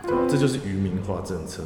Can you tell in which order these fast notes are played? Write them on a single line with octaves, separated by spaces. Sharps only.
F4 B4 C4